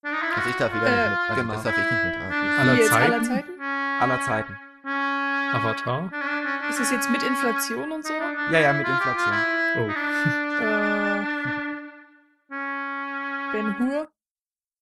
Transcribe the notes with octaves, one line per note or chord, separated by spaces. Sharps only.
D4
D#4
E4
F4
F#4
F4
E4
D4
C#4
C#4
D4
C#4
D4
C#4
D4
C#4
D#4
D4
D4
E4
E4
F4
G4
F4
E4
D#4
D4
C#4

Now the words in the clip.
Also ich darf wieder Äh, nicht mit, also genau. das darf ich nicht mitraten. Aller jetzt aller Zeiten? Zeiten? aller Zeiten? Avatar? Ist das jetzt mit Inflation und so? Ja, ja, mit Inflation. Oh. Äh, Ben Hur?